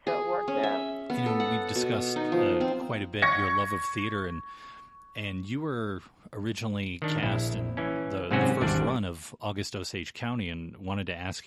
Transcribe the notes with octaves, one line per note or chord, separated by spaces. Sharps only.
G#4
C#4
E5
B3
A4
F#5
B2
D#4
F3
C4
C#6 G#6 A#6 C#7
D#3 D4
A#1 E4
E3 C#4
G#2 C3 F#3 C4 C#4 F#4
G#1 E2 G3 D4 D5